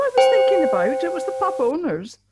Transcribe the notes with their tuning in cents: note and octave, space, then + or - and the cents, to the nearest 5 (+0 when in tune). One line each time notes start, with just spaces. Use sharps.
C5 +0 G5 +0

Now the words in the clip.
I was thinking about. It was the pub owners.